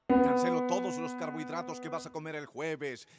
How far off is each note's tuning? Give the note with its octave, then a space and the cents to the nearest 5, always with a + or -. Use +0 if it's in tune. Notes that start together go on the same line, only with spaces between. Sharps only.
B3 +15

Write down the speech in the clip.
Cancelo todos los carbohidratos que vas a comer el jueves.